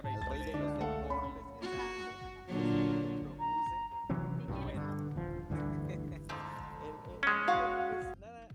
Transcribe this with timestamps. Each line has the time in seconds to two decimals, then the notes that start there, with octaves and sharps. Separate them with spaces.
0.04 G#2 A5
0.21 C#2 A6
0.54 D3 D4
0.81 A3 A4 F5 F#5
1.10 C#4 B5
1.62 F#4
2.47 A#2 D3 F#3
3.39 A#5
4.09 C3 E3 F#3 C#4
4.48 B1 G2 F3 G3
4.74 G2 D3
5.16 D#1 F3
5.50 D2 G2 D3 E3
6.29 F2 G#2 D3
7.23 G#3 C#4
7.48 F#4 F5 F#5